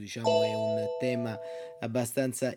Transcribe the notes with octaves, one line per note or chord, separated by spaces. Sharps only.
B4 E5 A5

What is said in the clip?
diciamo è un tema abbastanza